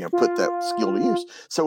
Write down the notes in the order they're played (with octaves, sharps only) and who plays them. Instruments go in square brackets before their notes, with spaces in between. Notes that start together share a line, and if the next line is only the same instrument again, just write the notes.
[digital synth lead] F4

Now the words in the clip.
know, put that skill to use. So